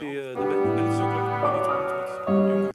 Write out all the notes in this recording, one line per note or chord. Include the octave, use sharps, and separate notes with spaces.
G3 B3 D4 G4 B4
A2
B2 F#3 D5 D6
D#6 F6
G#2 C#3 G3 C#5 D#5